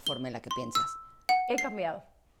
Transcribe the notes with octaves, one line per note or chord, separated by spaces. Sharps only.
G7
C6
E6
F#5
C7